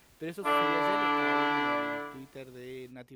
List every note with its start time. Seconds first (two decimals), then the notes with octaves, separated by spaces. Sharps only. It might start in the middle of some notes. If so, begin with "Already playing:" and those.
0.44 D3 D4 E4